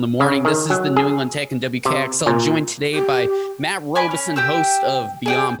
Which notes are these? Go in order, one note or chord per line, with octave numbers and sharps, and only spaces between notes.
C#3
D#3
F#3
G#4
C3
A#2
G4
D5 G#5 B5
C#4
G4 G5 E6
G#4 D5 G5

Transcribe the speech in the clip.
the morning. This is the New England Take and WKXL, joined today by Matt Robison, host of Beyond